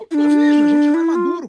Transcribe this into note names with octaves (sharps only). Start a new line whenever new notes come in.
E4
D4
E4
F4